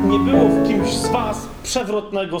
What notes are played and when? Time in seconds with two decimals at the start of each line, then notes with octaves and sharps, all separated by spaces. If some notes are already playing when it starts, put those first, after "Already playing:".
Already playing: F#2
0.10 C#6
0.33 C#3 E3 A3 D5
0.56 C#5
0.79 F#1 B4
1.04 A4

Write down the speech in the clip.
nie było w kimś z was przewrotnego